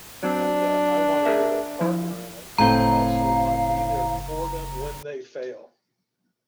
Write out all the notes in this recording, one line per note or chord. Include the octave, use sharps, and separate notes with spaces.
F#3 C4 D4
G#4 A#4 E5
F3 E4
F#1 A2 C4 F5 G5 A#5